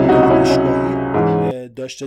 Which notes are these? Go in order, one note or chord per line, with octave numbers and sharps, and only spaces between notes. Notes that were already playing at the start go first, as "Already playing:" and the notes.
Already playing: C#2 C3 F#3 C#4 E4
D#4 F#4
F#4
C#4 E4
C#4
G#2 E3